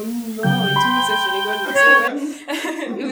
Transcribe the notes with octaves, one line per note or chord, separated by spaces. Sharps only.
C#3 F#3 G5 G6
B5 C6
C#5